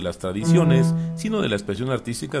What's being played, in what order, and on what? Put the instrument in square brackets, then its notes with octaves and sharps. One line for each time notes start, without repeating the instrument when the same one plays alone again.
[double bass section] E3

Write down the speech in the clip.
las tradiciones, sino de la expresión artística